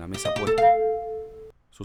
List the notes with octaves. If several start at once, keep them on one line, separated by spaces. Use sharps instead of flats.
G4
D#5
G4
A4
F5